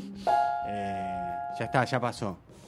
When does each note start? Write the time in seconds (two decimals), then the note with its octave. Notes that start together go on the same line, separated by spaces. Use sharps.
0.27 F5 G#5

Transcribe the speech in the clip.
Eh, ya está, ya pasó.